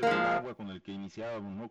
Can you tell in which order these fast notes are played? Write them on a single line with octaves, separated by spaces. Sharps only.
A#3 G#3 F3